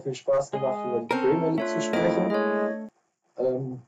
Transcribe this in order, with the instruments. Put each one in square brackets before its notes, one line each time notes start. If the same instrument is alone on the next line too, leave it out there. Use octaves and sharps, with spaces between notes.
[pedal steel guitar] G#3 G#4 D#5
[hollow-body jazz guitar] C4 C#4 A#4 [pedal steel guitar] A4
[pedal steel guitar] A3 D4 [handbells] F4 C#5 E5
[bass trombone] F2 [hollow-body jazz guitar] A#3 E4 [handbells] D#5 D7
[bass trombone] G#3 [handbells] C#5 D#5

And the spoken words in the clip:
viel Spaß gemacht, über die Premier League zu sprechen. Ähm,